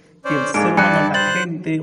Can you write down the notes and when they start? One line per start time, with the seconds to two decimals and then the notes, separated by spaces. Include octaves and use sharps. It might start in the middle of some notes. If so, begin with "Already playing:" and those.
0.25 C#4 C5 D5
0.54 G#2 A#3 D4 D#4 G#4 D7
0.77 G2 D5 A5 F#6 C#7
1.14 C5 F#6 A6 F#7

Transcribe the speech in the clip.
que el ser humano, la gente